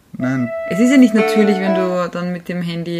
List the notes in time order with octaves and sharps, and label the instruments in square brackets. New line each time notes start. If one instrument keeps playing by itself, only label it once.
[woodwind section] E5
[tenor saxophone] A3 [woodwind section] D4 F#5
[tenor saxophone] E4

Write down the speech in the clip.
Nein, Es ist ja nicht natürlich, wenn du dann mit dem Handy.